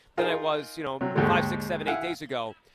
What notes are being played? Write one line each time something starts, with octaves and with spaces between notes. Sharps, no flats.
D#4 F4 G#4 A#4
C3 F#3
D#2 G#2 D3 D#3 G3 G#3
E4 F5 F#5 G#5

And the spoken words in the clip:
than I was, you know, five, six, seven, eight days ago.